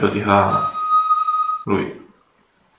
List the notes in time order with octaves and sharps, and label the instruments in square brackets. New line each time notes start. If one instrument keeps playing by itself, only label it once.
[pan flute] D#6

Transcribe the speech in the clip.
lo dica lui.